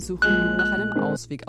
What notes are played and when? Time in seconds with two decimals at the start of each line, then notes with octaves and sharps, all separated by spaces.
0.22 A#2 F3 G#3 F#6
0.59 F#6
0.95 D#3 G#3 C4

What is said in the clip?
suchen nun nach einem Ausweg